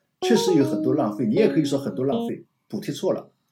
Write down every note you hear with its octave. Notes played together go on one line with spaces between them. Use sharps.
F#4
A#4
G#4
D#4
C#4
A#3